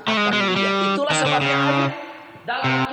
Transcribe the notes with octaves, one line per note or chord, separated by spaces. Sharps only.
A3
G#3
G#3
G3
F#3
G3
D#3
D3
C#3
C3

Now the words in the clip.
akan Dia. Itulah sebabnya Ayub dalam